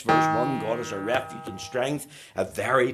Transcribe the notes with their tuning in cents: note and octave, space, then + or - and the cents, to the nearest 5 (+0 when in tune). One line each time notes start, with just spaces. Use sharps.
D#3 +35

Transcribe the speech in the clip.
verse 1, God is our refuge and strength, a very